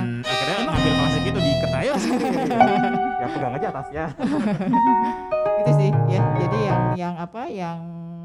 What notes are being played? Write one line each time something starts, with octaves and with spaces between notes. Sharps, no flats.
G4 D#5
E1 A#2 C4 D#5
E5
G4 F#5
A#5
F#4
D#5
G#4
D3
A#2
B1
C#5
C5
B1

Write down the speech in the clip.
Hmm, Akhirnya ngambil plastik itu diikat aja. ya pegang aja atasnya. Gitu sih ya. Iya. Jadi yang yang apa yang